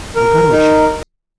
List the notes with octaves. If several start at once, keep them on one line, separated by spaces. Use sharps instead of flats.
A#4
D#4